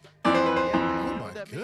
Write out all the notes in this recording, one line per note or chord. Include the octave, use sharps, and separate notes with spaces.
F2 E3 D5
C5
B4
C5
F2 E3